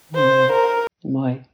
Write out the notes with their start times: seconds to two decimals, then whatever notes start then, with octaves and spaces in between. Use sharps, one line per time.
0.15 C5
0.52 A#4